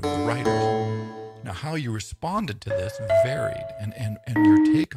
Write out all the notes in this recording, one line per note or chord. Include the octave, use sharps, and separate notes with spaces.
D3
A2
C#5
E5
D#4